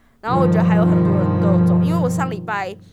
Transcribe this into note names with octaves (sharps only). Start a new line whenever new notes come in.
G2 B2 D#3 F3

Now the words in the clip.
然后我觉得还有很多人都有中，因为我上礼拜